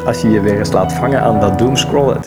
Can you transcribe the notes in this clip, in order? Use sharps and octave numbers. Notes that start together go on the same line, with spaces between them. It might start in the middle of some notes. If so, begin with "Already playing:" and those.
Already playing: E2 B4
C#3 E3
E2
F#5
C#3 E3
F#5
E2 D5
C#3 E3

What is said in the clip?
als je je weer eens laat vangen aan dat doomscrollen. Het